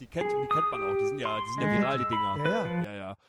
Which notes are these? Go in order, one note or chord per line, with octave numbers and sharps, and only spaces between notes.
G#4
D#6
G4
C6
G#3
E6
B5
B4
F3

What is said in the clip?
Die kennt, die kennt man auch. Die sind ja, die sind Man ja viral, die Dinger. Ja, ja. Ja, ja.